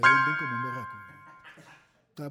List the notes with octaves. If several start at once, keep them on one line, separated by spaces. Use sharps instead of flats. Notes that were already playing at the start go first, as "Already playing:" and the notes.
C6 F6 G6 G#6 C#7